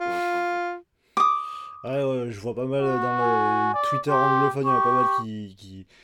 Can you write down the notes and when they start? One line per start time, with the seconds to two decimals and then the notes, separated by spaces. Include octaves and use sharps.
0.01 F4
1.17 D6 D#6
2.80 F#4
3.20 G#5
3.74 D5
4.09 G4 C6
4.65 G4 C#6